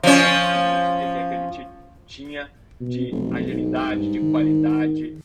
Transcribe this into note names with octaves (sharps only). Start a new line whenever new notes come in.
F3 C#4
B2
F1 B1
G#2
G2
D#3